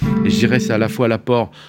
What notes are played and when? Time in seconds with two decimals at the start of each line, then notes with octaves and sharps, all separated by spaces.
0.02 C#3 G3 A3